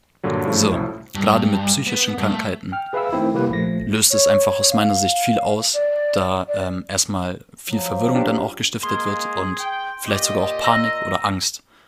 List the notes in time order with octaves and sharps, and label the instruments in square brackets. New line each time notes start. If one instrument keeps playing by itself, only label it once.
[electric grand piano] G2 A#2 D3 F#3
G2 C#3 E3 F3 A3
C2 F#2 A2 F3
[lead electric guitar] G2
B3
G2
A3
[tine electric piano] G5 F6
G#4 B4 E5 F5 B5 E6
D#3 A3 C4 E4
C3 G3 A#3 E4 G4 B4
A#1 F3 A3 A#6
[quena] C#5
F5
D5
D5
[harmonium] F3 F#3
[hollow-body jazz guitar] D4 F4 G4
[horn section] G#3 A#3 [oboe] G#4 [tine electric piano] C6
[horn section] G5
[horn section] A#2 F4 D#5 [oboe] G4
[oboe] A#5 [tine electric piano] E6 A#6